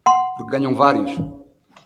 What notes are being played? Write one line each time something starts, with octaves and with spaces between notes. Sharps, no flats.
F#5 C6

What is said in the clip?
porque ganham vários.